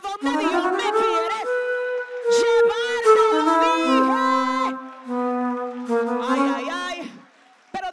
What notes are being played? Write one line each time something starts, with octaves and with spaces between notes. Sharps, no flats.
C#4
D#4
E4
F4
F#4
G4
G#4
A4
B4
A#4
A4
A4
D#4
E4
C4
B3
A#3
B3
C4
C#4